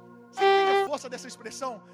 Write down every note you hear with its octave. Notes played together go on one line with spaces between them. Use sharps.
G4